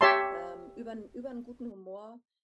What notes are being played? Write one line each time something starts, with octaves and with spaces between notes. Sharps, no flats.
G4 C#5 E5 A5 C6